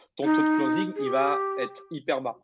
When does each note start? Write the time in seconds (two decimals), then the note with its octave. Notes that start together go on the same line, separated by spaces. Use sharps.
0.23 D#4
0.96 G#4
1.06 G4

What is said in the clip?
ton taux de closing, il va être hyper bas